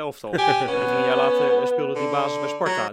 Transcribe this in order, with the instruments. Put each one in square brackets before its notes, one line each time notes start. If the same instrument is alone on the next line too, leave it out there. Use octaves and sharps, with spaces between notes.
[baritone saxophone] G4 [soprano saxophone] G#5
[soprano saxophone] B3 [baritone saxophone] C#4
[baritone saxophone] D3
[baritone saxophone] F#3 [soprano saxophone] A#5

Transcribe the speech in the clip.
elftal. en die ging een jaar later eh, speelde die basis bij Sparta.